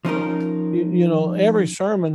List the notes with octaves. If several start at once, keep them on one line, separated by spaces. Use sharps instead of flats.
F3 C#4 D#4 A#4